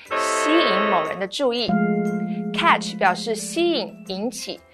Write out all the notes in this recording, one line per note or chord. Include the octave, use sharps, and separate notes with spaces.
A2 C3 A3 A4 C#5 D#5
F3 G#3 A3 F5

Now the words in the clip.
吸引某人的注意。catch 表示吸引、引起，